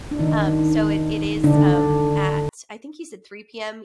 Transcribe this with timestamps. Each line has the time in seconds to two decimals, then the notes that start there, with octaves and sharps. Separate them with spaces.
0.11 D4
0.19 D#3 D#4
1.44 D3 D4